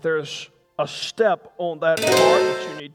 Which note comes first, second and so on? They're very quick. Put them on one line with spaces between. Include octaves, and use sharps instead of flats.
A3 D#4 F#3 C5 A4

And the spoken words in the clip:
there's a step on that card that you need